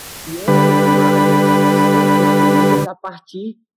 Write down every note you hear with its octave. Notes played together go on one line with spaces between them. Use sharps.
D3 G3 B4